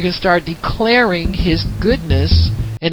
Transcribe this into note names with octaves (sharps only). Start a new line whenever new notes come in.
G3
D#3
G2
G#1
A3
E3
F2
E2
A2
A2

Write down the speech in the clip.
can start declaring his goodness and